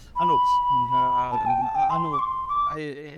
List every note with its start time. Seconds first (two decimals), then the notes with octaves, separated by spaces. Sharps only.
0.15 B5
1.31 A5
1.46 G5
1.61 A5
1.75 G5
1.90 C6
2.12 D6
2.19 C6
2.49 D6